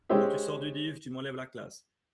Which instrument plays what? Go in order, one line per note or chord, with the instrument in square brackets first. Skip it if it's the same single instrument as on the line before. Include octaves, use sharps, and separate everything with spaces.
[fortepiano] G#3 C#4 G4 C5 E5